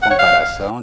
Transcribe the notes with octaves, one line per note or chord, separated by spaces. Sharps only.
F#5
C#5
F5